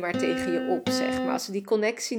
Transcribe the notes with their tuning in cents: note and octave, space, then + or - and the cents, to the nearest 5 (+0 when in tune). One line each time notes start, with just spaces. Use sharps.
C4 -25
C4 -35